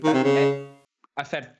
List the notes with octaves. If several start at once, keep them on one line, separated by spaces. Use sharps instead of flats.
D#3
C3
C#3